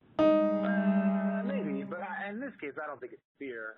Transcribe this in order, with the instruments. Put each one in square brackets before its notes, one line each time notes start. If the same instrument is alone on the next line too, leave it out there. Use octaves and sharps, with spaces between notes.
[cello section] G3 G#3 [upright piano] D#4